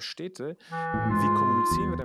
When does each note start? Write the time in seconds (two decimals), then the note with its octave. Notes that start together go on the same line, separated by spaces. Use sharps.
0.70 E3
0.94 A2
1.10 G#2 F4
1.71 E2